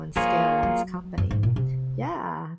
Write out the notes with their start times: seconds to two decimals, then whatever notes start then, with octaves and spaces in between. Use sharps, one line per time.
0.16 F3 A#3 F4 G#4 C#5
0.63 F#3
1.18 F#2
1.31 G#2
1.43 A#2
1.56 C3